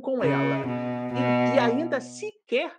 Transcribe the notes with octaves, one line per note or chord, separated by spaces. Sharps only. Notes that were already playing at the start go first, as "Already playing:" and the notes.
C#3
B2
B2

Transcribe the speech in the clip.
com ela e, e ainda sequer